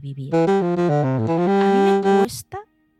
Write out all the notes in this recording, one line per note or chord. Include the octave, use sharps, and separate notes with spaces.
E3
G3
F3
F3
D3
C3
A2
E3
F3
G3
G3